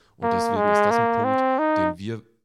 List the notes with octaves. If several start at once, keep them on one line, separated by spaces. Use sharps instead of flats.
A#3
G#3
A#3
C4
D#4